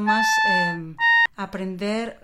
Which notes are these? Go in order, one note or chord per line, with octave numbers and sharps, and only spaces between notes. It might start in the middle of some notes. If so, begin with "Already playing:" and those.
A5
A#5